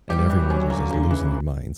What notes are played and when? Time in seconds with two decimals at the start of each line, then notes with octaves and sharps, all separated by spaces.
0.09 G3 G4
0.30 E3
0.39 F#3
0.50 C#4
0.70 D3 A#3
0.91 D3 A#3
1.01 C#3
1.11 E3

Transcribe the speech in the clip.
And everyone was just losing their mind.